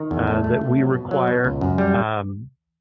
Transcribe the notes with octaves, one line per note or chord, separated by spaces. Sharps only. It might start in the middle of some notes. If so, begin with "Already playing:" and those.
Already playing: D#3
E2
A3
A3
A3
F#3
B2
F#3
B2
C#2
F#2
G3